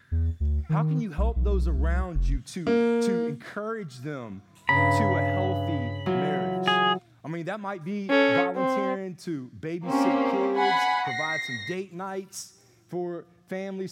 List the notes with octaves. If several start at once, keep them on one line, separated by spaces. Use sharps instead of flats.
E2
D2
D#3
B1
B1
C2
F1
A#3
G2 C#3 A#5 B5
E3 F#3 F4
G#4
C#4 A4
C4
A#3 C4 C#4 G4
F#5 G#5 B5
A#6 C7